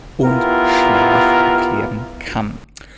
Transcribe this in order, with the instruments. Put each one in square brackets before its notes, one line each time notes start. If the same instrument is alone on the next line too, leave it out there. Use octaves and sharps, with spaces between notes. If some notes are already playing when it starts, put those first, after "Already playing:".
[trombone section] B3 E4 F4 G4 A#4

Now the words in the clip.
und Schlaf erklären kann.